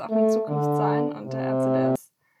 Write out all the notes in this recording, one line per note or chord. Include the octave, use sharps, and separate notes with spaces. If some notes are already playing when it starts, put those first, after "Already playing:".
A3
D3
C3